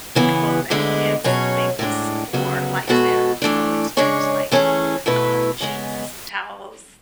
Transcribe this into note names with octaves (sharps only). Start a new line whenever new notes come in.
C#3 E3 B3
D2 D3 G#3 B3 E4
B2 F#3 C#4 G#4 C#5
A2 G#3 D4
D2 C#3 F#3 B3
B2 G#3 B3 F#4 A4
E3 A3 D4
C#3 G#3 D4 G#4 C#5
E3 A3 C#4 G#4
B2 A3 E4 B4
C#3 G#3 B3